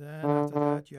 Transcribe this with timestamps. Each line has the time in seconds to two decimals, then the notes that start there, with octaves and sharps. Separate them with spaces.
0.23 D3
0.53 D3